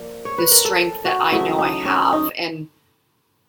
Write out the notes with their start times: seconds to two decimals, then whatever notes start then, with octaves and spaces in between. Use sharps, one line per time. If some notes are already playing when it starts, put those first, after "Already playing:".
Already playing: F3 A#3 D5
0.25 C#5
0.38 B4
0.52 A#4
0.65 A4
1.05 F#4
1.32 C#3 F#3 A3 E4
1.58 D#4
1.85 C#4
2.12 D#4